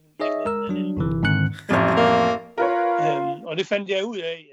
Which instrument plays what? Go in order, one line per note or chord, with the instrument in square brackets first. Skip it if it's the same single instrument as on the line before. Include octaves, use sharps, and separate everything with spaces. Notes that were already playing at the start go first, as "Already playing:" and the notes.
[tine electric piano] D#4 G#4 C#5 D#5 E5
G#3 A#4 E6
F#3 G3 D4
G1 C3 E3
G#2 D3 D#3 C4 F#6 C#7
[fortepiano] A1 F2
[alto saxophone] A#3
[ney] F4 [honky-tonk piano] A#4 B4 C#5 [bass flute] F5